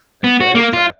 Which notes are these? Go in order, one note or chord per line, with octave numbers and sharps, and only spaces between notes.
B3
F#4
A#3
F4